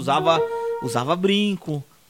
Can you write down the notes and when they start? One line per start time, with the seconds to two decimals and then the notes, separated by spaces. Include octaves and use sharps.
0.18 F#4
0.27 E5
0.36 A#4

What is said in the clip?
usava usava brinco,